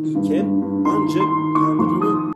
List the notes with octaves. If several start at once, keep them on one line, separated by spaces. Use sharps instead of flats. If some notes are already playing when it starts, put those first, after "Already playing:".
Already playing: D#3
G2
G2
G2
D#3 C6
D#3
C6
D#3
D#3 C#6
F2 C6
D#3 D#6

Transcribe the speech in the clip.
iken ancak Tanrı'nın